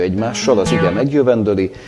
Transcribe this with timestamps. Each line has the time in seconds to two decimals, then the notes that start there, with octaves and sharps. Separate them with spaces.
0.18 G#3
0.42 A3
0.66 E3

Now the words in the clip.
egymással, az ige megjövendöli,